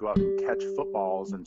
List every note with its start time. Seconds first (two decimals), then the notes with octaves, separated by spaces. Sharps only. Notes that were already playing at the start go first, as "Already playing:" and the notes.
0.16 G3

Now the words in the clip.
go out and catch footballs and